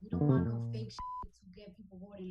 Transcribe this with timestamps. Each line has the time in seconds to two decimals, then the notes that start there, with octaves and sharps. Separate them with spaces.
0.13 F2
0.21 D3
0.29 C3
0.37 F2
0.45 A#2